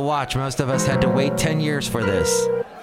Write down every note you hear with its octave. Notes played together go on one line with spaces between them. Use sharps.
F#5
E3 G#3 D#4 F#4 C5
B2 F#3 A3
A#4 B4 F6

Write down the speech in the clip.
watch. Most of us had to wait 10 years for this.